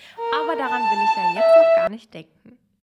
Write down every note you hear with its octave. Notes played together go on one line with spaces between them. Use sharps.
A#4
A5
E5